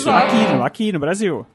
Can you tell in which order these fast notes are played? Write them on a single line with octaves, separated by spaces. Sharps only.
A3 D4 C5 G3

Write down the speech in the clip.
exato. Aqui, no- aqui no Brasil.